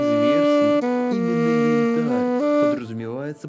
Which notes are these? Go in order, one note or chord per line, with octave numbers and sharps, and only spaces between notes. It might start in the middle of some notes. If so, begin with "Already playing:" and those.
Already playing: D4
B3
A#3
B3
D4